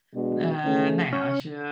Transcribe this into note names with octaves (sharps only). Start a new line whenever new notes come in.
B2 G#3 B3 D4 F#4
C#3 E3 A3 C#4 G#4
C#4